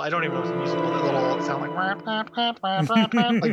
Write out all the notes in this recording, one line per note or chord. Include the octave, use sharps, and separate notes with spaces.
D3 E3 F3 D4 B5